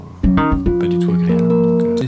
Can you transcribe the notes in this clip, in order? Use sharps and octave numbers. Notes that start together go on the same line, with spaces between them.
F#3 C#4
D#3
F#2
F3 F4
G#4
A#3 A#4
A#3 A#4